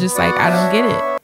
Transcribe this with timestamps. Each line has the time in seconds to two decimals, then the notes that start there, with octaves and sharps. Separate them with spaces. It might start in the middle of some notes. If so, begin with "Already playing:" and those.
Already playing: B3
0.15 F#4 D5 F#5
0.34 D5
0.44 D4 C#5 E5
0.74 B3
1.03 B3